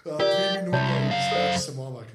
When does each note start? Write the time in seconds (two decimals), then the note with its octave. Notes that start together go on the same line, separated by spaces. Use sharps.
0.20 F4 G4 A#4 D5
0.73 C2 C#5 A5
1.11 F#2 F5
1.32 A4 C5